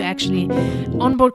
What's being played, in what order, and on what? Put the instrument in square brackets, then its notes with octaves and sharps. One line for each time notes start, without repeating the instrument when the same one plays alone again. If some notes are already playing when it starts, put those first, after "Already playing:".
Already playing: [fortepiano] C#4
[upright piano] F#2 C#3 F#3
[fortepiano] B3
[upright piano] F1 E2 B2 [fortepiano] C4
[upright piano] A2 F3 A#3 D#4